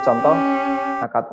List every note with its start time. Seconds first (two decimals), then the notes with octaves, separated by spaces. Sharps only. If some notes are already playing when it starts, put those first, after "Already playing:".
Already playing: G4
0.22 C#4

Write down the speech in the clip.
contoh akad